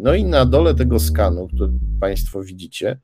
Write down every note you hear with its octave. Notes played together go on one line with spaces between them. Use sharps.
C#2
D#2
B1
G#1
E1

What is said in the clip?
No i na dole tego skanu, który Państwo widzicie,